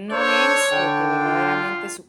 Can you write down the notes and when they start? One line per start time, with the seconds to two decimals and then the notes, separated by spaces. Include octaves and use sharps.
0.11 D4 A4 C5 C#5
0.72 D3 D4 G5
1.20 F4